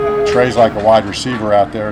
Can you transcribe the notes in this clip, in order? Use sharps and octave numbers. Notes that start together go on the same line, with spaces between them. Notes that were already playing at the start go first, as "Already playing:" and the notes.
Already playing: G#4